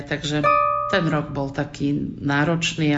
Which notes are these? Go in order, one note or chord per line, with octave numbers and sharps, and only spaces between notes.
D5 D#6